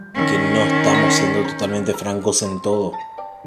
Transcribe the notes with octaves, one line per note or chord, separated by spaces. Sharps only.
D#3 C#4